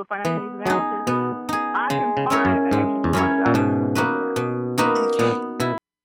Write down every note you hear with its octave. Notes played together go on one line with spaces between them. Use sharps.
E3 B3
F#3 D#4 G#4
B2 B3
D#4 G#4
C#3 G#3
C#3
C#4 E4 A#4 C#5
F#2
G#2 G#3
E2
F#2 C#4 E4 A#4 C#5
A#2
G#2 B2
A#3 D#4 F#4 B4
B2
A#3 D#4 F#4 B4
A#2 B3
B2 E4